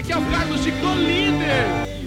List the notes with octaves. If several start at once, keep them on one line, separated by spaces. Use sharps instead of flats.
D#3 C4
D4
C4
D3 D4
D3
D3
A#2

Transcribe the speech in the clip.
Aqui é o Carlos de Colíder.